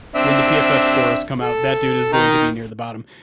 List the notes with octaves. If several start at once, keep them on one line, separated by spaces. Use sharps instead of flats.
C4 D4 E5
A4
D#3 D#4